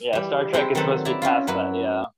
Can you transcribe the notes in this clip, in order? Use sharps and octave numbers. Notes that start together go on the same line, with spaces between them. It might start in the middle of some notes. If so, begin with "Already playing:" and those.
E3 G3
G#3 C4 D#4 E4 G5
D#3 F#3 C4 A4 B4
E4 D5 E5 A#5
C#4 E4 F4
F#2 F#3 E4 B4